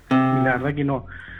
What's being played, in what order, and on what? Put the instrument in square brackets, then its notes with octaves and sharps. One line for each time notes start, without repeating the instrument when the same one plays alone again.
[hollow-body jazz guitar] C3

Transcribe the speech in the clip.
y la verdad que no,